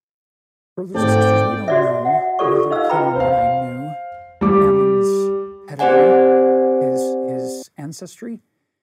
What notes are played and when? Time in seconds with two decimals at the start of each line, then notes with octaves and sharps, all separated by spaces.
0.94 G#2 A3 C4 A4 D5 G5
1.68 F#4 D5 E5
2.05 E5 F#5
2.39 F4 G4 A4 A#4 D5 C#6
2.71 D#4 D#5 F5 E6
2.90 F4 B4 G5 A#5 B5
3.16 C5 F5
4.41 G3 D6
5.79 C4 G4 C5 D5 F#5 G#5